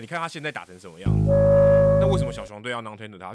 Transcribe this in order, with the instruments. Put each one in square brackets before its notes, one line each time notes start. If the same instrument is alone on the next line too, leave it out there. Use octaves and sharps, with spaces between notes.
[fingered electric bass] G#1
[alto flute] C#5